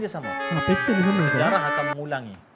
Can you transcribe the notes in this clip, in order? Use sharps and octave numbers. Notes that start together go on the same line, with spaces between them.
C#4 A4
G#4
C#4 G#4
G4
D4 F#4
G#4
C5
B4
A#4
A4